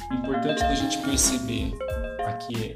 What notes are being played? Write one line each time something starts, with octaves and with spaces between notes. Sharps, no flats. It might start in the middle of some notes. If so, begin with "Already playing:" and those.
Already playing: F4 G#5
A#3
D#5
A#3 F5
D#5
G#4 F5
D#5
D#4
C4
C4
G#4
G#4
C5
D#5
A#3
D#5
G#4 F5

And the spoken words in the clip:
o importante da gente perceber aqui